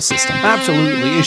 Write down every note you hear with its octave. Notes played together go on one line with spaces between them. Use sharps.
C4